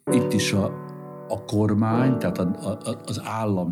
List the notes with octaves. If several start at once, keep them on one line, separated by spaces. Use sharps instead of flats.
D3 F#3 B3
E3 A3 D4 F#4 A#4